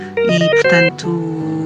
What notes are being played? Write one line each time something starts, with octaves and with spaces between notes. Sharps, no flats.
A#4
D#5
D#5
A#4
C5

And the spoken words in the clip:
e, portanto,